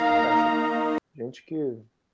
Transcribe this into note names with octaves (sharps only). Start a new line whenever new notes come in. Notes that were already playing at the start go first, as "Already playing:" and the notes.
Already playing: D#3 A#3 D#4 F5 A#5